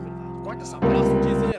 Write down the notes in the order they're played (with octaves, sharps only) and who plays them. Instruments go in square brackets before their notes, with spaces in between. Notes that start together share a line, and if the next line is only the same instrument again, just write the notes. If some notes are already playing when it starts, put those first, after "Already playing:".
Already playing: [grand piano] C2 C3 F3
C#2 C3 G3 A#3